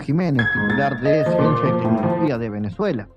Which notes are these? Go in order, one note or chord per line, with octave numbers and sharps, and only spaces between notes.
G#6
G#2
A6
D#5
F3
A#2
F3
A2
F3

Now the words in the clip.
Jiménez, titular de Ciencia y Tecnología de Venezuela.